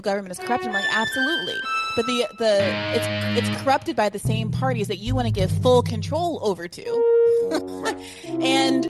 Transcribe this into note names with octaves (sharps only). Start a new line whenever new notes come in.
F#4
A6
G6
E6
G#2 G#3
B2 E3 F#3 B3
G#1 A2
G2 D#3 E3 G3
A#4
F#2
C3 E4 F4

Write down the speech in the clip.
government is corrupt. I'm like absolutely, but the the it's it's corrupted by the same parties that you want to give full control over to. Right. And